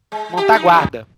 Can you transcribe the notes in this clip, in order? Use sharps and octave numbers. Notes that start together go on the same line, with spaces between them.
G#3
G4
D#4
E2